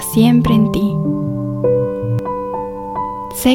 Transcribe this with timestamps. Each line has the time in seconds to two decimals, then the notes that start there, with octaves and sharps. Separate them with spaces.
0.13 D#3
0.89 D#3
1.08 D3
1.27 B2
2.02 A#2